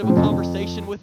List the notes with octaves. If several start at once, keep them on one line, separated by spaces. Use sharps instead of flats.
A2
F3
F2
D3
F2